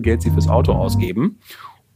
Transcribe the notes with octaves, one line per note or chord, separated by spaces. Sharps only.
E2
F2 D#3
B1 C#3 F#3
G#1 G2 A#3